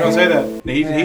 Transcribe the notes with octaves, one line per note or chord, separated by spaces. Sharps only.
A3 E4 B4 E5